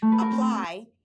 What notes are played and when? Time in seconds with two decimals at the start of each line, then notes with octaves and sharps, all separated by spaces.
0.02 A3
0.12 B4
0.22 A#4
0.31 C4